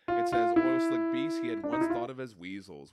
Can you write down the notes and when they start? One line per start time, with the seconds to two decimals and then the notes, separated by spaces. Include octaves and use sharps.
0.08 F4
0.32 F4
0.56 E4
1.63 D4
1.73 D#4
1.81 E4
1.90 F4